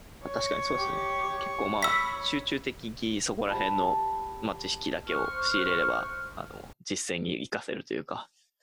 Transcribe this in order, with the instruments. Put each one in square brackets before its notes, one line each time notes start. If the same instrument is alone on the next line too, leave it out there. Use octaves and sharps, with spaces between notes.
[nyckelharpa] C#5
[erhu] G4
[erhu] B5 [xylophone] E6 B6
[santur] G4 C5 A5 B5
[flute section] C5 C#6 F6 F#6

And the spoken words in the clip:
まあ確かにそうですね。結構まあ、集中的にそこら辺の、まあ、知識だけを仕入れれば、あの、実践に活かせるというか、